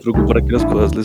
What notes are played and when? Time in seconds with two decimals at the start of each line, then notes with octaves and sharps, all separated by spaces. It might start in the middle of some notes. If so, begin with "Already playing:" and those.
0.14 C2 D#3 G3 A3
0.56 A1 D4 E4
0.74 D2 E3 G3